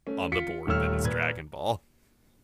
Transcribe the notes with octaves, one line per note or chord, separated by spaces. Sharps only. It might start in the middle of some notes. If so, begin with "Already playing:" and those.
A3 C#4
F4 B6 C#7
D#1 D#2 A3 C#5 E6 F6
A#2 B4 G#6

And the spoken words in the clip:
on the board that is Dragon Ball.